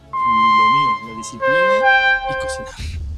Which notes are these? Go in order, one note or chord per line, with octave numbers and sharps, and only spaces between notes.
C6
C5
G5
C5